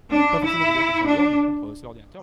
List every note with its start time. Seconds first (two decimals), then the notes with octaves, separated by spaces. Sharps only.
0.11 D4
0.43 E4
1.07 D4